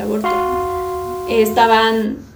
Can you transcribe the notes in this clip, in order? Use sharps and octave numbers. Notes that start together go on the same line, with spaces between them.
F#4 F5 C6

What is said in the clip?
aborto. estaban